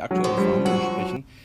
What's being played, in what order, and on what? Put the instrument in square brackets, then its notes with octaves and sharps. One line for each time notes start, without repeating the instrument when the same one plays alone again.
[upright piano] F#3
[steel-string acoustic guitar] F3
[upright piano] G3
[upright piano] F#3 [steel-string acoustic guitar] F#4